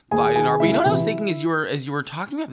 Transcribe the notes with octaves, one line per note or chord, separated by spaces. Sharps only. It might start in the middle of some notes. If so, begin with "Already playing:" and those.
D#2 G#4 G#5
D#3 G#4 G#5
C#2 E4 E5
C3 E3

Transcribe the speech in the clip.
Biden are. But you know what I was thinking as you were as you were talking about